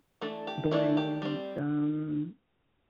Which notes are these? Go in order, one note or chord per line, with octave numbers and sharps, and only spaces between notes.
E3 A3 D4 A4
G4
E3 A3 D4 E4
G4
G3 C4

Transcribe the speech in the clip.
blame, some